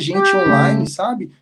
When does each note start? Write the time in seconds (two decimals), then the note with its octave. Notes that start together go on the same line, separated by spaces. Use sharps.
0.15 G4
0.46 C#3 A3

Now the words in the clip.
gente online, sabe?